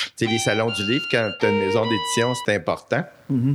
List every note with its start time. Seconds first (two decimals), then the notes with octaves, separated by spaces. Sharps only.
0.24 G5
0.68 F6
1.40 A#4
1.83 B5